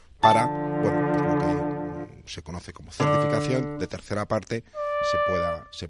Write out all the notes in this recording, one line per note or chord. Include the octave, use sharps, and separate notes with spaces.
D3 F3 A5
D3
D5